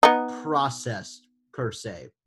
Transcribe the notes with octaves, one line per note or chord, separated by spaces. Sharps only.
B3 D#4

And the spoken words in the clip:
processed per se